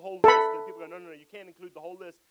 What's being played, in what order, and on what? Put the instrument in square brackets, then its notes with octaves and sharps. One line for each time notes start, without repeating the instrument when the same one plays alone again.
[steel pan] A4 B5